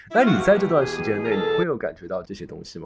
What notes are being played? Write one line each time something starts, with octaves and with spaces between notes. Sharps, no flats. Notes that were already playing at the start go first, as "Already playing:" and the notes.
E4
F4
F#4
E2 B2 G4
G4
G#4
A#4
A4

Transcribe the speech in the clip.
那你在这段时间内，你会有感觉到这些东西吗？